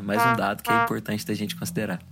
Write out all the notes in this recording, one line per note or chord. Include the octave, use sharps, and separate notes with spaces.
A#3
A#3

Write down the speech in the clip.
Mais um dado que é importante da gente considerar.